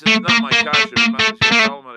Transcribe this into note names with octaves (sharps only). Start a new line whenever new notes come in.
A3
A#3
A#3
A3
A#3
A3
A3
A#3
A3